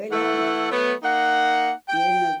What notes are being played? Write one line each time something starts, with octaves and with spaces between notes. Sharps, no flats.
E3 A3 E4 A4 F#5
F#3 A3 B3
A#3 D#4 F#5
G5